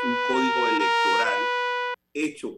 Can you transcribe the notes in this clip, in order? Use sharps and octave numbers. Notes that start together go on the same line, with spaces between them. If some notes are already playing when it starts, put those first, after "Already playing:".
Already playing: B4
A#4
A#4
B4